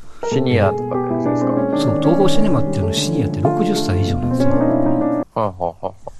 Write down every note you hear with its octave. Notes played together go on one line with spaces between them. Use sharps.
A#4
B2 A4
G#3
G#3 G#4
B2
B3 G4
B2 E4
B2 D4
G#3 C4
C4
A#3 C#4
D#3 D4
D#3 D4
G3 C#4
D#3 C#4
D#3
D#3
G3
A3
D3
F3
D3
A3 F4
D3
A3
F3
B2
B2
C4
B2 C#4
A#3 D4
D#4
B2 E4
B2 D#4
B2 D4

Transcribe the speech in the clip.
シニアとかのやつですか？そう、東宝シネマってあの、シニアって60歳以上なんですよ。はあ、はあは